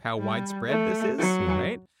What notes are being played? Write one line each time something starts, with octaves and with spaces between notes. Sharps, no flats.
G3
A3
F#3